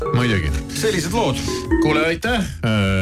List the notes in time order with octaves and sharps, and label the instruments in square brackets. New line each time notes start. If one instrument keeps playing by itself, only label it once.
[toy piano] A#4
[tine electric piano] D3 [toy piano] G4
[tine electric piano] A#3 C#4
D3
A#3 C#4
[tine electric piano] E2 [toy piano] F#4
[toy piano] E4
[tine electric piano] D3 A#3 E4